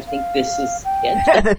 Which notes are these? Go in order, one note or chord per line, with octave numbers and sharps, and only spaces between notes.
F5
G5